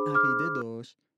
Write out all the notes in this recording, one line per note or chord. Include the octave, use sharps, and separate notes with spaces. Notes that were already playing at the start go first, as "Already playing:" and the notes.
Already playing: D4 G#4 C5 B5 D6
D6 F6